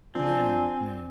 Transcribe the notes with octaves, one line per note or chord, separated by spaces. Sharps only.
F3 C4 D4 G#5